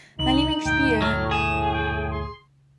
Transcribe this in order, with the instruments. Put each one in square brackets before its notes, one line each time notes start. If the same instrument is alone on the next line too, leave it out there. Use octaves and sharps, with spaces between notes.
[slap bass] C2 D#3 [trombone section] D#4 [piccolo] F#7
[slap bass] D2 G2 A#2 [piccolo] G5
[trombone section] A2 [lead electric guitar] F#3 [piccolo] F6
[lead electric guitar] G#4 [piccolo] E7
[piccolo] G5
C6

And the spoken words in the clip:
Mein Lieblingsspiel